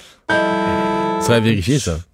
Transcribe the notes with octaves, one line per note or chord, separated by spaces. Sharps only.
F3 G3 E4 A4 D#5 G6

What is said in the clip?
Ben, Ça serait à vérifier, ça.